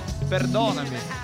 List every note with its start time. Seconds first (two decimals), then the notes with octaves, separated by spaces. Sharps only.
0.21 C#3
0.41 B3
0.60 C#4